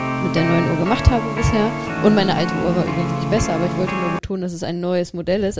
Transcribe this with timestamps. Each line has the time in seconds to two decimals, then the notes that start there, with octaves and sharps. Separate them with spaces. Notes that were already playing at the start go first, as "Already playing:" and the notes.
Already playing: C3 A3 C4 D#4 G4
0.36 A3 C4 D#4 G4
0.86 D3 A#3 C#4 E4 A4 C#5
1.37 A#3 C#4 E4 A4 C#5
1.87 D#3 E3 A3 C#4 F#4
2.36 E3 F3 A3 C#4 F#4
2.87 C#3 E3 A3 C#4 F4
3.37 C#3 E3 A3 C#4 F4
3.87 F#3 G3 C4 E4 G#4 C#5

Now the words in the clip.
mit der neuen Uhr gemacht habe bisher, und meine alte Uhr war übrigens nicht besser, aber ich wollte nur betonen, dass es ein neues Modell ist.